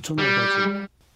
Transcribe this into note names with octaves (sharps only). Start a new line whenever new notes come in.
G3